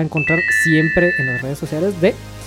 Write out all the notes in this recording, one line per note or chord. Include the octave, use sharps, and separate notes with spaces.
E7
B6
A#6
A6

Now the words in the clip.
a encontrar siempre en las redes sociales de